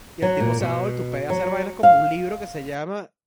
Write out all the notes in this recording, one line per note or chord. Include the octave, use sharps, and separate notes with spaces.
F#3
A#2
B2
F#3
F5